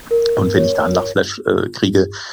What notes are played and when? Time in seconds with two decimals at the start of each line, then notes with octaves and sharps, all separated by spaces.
0.11 A#4
0.56 C#5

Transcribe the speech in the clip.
Und wenn ich da einen Lachflash äh, kriege,